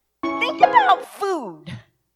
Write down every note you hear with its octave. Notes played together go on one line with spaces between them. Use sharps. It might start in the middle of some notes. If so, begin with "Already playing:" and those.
C#4 E4 C#6
G#4 B4 C5 F5 G#5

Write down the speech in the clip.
think about food.